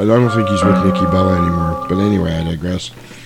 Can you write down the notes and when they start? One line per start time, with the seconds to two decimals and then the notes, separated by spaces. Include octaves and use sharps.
0.23 C#5 F5 D6
0.62 F#3 C4 C#4 G#4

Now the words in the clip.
I don't think he's with Nikki Bella anymore. But anyway, I digress.